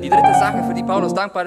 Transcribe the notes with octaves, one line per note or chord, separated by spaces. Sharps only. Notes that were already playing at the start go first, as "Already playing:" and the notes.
Already playing: F2
C#3 G#5
G5
F#5
A#3
F3